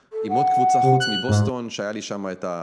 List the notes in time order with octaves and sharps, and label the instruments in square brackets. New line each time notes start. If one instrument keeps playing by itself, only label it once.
[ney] A4
F#5
[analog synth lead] C3
F#6
[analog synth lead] G#2 [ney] F4